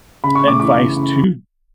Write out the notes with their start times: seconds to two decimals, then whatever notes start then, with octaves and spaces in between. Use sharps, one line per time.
0.24 C#3 B5
0.35 C#6
0.42 A3
0.48 D6
0.60 E3 D6
0.78 C#3
0.96 C#3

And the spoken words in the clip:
advice to